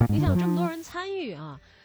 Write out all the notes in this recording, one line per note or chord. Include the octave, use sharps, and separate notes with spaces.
A#2
G#2
D3
F#2
F3